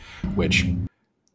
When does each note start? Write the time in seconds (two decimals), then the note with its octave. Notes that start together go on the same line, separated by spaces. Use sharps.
0.24 G2
0.39 D#1 F2